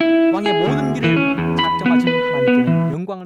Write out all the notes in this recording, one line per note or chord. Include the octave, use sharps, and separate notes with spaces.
E4
G#4
D2
E3
C#4
E2
B5
B3
B4
B3
E3